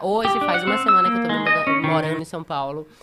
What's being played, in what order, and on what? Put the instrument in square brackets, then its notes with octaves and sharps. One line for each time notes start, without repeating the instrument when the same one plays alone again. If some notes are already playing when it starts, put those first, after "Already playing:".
[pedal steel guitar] G4
D4
F#5
C4
E6
A#3
G#3
D#5
C#4
D#3
D#3